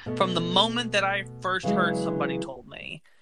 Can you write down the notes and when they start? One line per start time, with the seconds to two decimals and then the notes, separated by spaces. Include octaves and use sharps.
0.06 B2 A3
1.63 C#3 E3 F#3 G#3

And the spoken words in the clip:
From the moment that I first heard somebody told me,